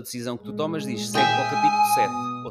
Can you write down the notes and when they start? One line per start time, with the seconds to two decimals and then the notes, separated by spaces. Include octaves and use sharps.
0.41 A#2 G#3
1.15 E5 G5 G#5 D#6
1.96 B2